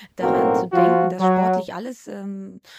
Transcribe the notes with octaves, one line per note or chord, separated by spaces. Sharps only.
B1 A2 A#3 C4 F#4 A#4
F3 F4 F#4
F#3